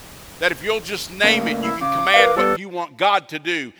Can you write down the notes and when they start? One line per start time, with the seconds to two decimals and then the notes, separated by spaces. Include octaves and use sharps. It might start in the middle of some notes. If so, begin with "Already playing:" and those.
1.24 C#3 A3 A#3
1.63 E4
1.81 C#3 D6
2.14 A#4 B4 F5
2.37 G3 B3 A4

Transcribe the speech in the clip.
That if you'll just name it, you can command what you want God to do,